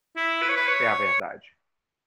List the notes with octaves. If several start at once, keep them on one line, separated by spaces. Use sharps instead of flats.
E4
B4
C#5
B4
C#5